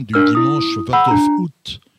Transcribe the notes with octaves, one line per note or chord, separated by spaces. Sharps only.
D4 A#4 E6 F6
E4 D#6
F#5 B5 E6
D4 A#5